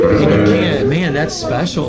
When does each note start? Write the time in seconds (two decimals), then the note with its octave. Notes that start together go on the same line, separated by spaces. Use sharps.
0.03 F2
0.10 G#2
0.16 A2
0.22 G3
0.29 G#2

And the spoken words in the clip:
And you can't, man, that's special.